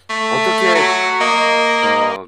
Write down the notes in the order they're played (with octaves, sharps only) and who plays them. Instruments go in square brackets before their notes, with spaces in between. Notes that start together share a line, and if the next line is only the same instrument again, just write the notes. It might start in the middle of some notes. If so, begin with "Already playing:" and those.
[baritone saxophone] A3
F#3
[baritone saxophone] A#3 [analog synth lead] D#5